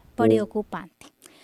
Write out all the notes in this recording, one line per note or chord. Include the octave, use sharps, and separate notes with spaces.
A2